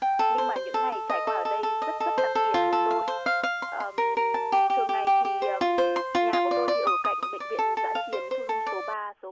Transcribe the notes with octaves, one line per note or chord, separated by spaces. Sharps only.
G5
A4
C5
C5
A4
A4
D#5
A4
A4
A4
D#5
A4
C5
A4
F4
A4
F5
C5
F5
F5
C6
C6
A#4
A#4
A5
G4
G4
G4
G4
G4
C5
F4
C5
C6
F4
F4
D5
D5
D#6
D#6
D#6
D5
A4
A4
F5
C5
C5
A4
D5